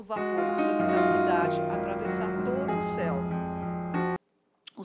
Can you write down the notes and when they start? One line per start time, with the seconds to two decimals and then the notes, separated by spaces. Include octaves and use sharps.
0.16 G#3 F#4
0.37 F4
0.48 G#3
0.58 D#4
0.79 F#2 F4
0.88 F#4
0.96 F4
1.11 F#2
1.43 D#3
1.74 G#1
2.05 F#3 F#4
2.36 G#2
2.68 F2 G#4
3.00 F2
3.31 F2
3.62 F2
3.94 F3 F#4